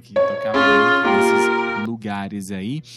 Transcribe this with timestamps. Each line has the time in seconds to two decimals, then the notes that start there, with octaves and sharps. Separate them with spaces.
0.16 C#5
0.54 C#4 F4 G#4
1.04 A#3 F4 G4 A#4